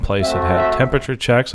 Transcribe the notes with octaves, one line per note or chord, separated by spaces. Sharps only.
A3 C4 F#4 E5
E5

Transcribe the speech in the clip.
place that had temperature checks.